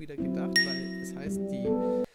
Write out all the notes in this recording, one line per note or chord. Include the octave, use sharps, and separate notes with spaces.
F#3 C4 E4
A#6
G3
B3 A4